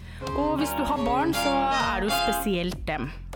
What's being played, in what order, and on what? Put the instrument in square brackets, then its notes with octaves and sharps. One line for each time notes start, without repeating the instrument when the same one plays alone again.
[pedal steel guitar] C#3 [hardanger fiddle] C5
[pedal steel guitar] G3 C#4 F4 A#4
[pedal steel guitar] C#3 [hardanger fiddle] C#5
[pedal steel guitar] G3 C#4 F4 A#4 [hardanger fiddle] F5
[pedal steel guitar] A#3 [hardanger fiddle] D#5
[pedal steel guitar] C#4 F4 G#4 C5 [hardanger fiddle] F5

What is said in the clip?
Og hvis du har barn, så er det jo spesielt dem.